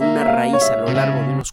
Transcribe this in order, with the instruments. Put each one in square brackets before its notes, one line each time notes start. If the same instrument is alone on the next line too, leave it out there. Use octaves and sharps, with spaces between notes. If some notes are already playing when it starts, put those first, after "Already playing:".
Already playing: [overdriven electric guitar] A#3 [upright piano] E5
[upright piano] E5
F5
C#5
E5
[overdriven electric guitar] C3
[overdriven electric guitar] C#3 [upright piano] E5